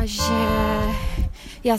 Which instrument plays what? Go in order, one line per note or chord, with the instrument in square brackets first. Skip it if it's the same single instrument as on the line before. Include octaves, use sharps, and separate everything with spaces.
[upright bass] E2 F3 [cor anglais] D4 [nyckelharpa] C5